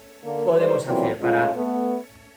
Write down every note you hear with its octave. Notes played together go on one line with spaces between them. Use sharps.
D3 A#3
G#2 G3 A4 B4 C5
E2 A#2 E3 F#3 G3 C4
G#3 A3 C#4 F4
A3 B3